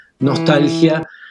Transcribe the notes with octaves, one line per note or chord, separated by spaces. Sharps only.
E3